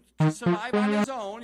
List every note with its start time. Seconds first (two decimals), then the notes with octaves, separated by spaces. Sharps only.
0.20 D#3
0.46 F3
0.73 G#3